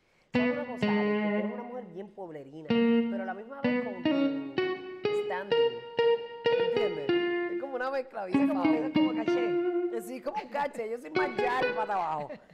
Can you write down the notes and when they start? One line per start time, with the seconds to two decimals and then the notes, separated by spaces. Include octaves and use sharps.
0.35 B3
0.83 G#3
2.70 A#3
3.64 B3
4.05 D#4
4.11 C#4
4.58 F#4
5.05 G#4
5.52 A#4
5.99 A#4
6.46 A#4
6.52 B4
6.60 A#4
6.77 G#4
7.09 F4
8.34 C#4
8.65 D#4
8.96 D#4
9.28 F4
11.16 F#4
11.39 G#4
11.62 B4